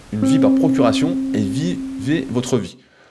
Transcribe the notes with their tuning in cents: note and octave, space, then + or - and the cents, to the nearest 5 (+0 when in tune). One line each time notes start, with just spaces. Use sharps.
C4 +30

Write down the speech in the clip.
une vie par procuration et vivez votre vie.